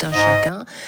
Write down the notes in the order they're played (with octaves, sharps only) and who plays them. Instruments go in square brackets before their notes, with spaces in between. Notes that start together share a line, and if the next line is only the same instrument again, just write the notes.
[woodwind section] G#2 [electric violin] D#5